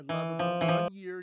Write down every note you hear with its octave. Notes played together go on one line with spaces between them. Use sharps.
E3
F3
E3
F3